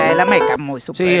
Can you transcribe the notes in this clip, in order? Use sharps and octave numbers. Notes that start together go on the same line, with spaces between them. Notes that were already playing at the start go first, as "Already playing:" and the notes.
Already playing: C#5
B4
B4
A4